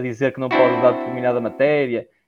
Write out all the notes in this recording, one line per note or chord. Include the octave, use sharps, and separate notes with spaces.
C4 D4 E4 F#4